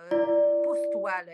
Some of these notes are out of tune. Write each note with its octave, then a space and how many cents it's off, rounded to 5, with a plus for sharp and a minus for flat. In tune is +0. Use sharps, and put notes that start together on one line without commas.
E4 +45 D5 +0